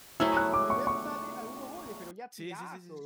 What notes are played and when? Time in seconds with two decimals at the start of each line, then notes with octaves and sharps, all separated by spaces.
0.20 F#3 A3 E4 G#4 E6
0.37 F#6
0.53 D6
0.70 C#6
0.87 C#6